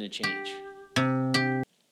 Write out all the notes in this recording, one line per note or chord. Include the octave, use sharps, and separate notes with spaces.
G4
C3
G4